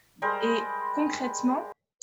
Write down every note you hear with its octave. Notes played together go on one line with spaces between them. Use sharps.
G3 G#3 A#4 C5